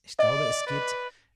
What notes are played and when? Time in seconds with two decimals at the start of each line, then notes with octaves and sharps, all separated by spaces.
0.19 D5 D#5
0.67 B4